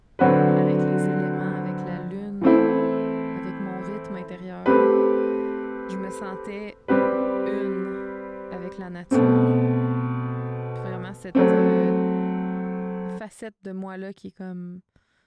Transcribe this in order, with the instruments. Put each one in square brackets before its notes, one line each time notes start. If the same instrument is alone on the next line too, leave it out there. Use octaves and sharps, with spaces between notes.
[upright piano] D3 F#3 C4 F#4 B4
E3 A3 C4 E4
A3 C4 G4 B4
G3 C4 G4 B4
B2 A3 C4
F#3 A3 C4